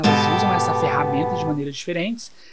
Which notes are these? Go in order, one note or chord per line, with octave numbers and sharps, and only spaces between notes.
G#2 B2 B3 G4 A4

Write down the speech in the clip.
elas usam essa ferramenta de maneiras diferentes